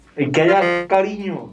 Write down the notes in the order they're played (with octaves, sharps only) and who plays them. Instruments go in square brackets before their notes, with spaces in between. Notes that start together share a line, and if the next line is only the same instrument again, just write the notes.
[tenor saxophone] F4
G3
F3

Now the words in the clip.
Y que haya cariño.